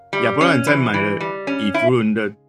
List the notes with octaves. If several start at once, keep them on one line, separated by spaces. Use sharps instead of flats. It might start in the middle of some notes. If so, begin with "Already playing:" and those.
G3
C#4
E3
E3
G3
C#4
E4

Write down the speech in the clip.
亚伯拉罕在买了以弗伦的